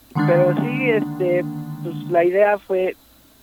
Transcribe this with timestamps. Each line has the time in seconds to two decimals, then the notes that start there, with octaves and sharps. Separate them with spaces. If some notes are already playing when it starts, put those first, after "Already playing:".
0.15 D3 D#3 G#3 A#3 D4